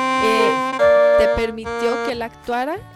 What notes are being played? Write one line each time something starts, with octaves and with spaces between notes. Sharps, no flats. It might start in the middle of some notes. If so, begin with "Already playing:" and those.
Already playing: C4
A#4
C4
A#3 D5
A#3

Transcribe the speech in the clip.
eh, te permitió que Él actuara